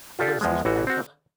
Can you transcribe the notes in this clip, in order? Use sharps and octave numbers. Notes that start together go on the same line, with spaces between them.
F4 G4 A4 D5
E2 F3 G#3
A1 E3 F#4
C4 F#4